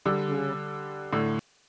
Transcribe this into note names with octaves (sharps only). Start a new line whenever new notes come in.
D3 G3
A2 D3